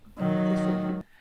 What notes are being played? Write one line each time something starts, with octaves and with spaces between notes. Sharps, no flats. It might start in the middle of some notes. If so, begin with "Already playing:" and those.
D#3 F#3